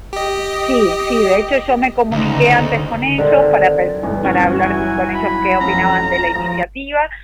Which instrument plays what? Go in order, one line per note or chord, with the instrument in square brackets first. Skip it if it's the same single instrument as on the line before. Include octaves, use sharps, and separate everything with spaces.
[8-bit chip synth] G4 D#5
[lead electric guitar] D2 [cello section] C#3 D#4
[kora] D3 D#3 C4
[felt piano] B1 G2 E3
[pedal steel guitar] C#4 F#4 C#5
[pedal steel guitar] F#3 E4 F#4 [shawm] G#5
[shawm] B5
[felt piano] F2 F3 C#4 [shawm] A#5
[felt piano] F3